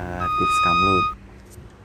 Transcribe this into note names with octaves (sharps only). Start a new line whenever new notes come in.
D#6